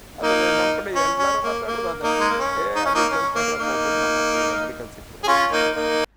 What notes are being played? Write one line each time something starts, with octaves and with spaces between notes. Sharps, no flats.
A#3 D#4
C#4
C#4
A#3
A#3
A#3 D#4
G#3
A#3
C#4
D#4
C#4
A#3 D#4
C#4
A#3
A#3 D#4
G#4
C#4 F4
A#3 D#4
A#3 D#4